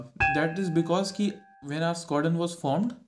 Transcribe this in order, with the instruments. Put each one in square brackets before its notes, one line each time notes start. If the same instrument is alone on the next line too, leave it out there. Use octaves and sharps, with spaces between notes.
[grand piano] G5 G#6 D#7 E7